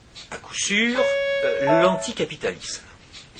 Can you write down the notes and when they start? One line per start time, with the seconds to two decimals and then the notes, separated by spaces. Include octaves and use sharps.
0.95 C#5
1.67 C#5 E5 A5